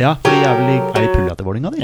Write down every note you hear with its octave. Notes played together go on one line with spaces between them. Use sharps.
F#3 G4 A4 A#4
F#3